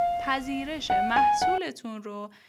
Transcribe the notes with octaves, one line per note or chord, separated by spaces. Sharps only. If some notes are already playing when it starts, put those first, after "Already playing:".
Already playing: F5
F#5
G#5
F#5